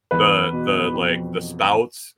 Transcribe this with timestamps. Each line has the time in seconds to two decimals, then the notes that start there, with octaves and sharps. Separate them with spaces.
0.11 E2 B4
0.53 B2
0.93 F2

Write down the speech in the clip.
The the like the spouts.